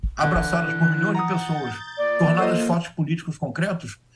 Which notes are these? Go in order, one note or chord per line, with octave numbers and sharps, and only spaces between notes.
D3 E3 F#6
F#5 A#5 D#6 G6 A6
A#3 F4 D5
A4 C5 D#5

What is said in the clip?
abraçadas por milhões de pessoas, tornadas fatos políticos concretos,